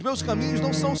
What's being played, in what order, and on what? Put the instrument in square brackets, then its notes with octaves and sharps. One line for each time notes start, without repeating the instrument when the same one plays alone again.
[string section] F2 D#3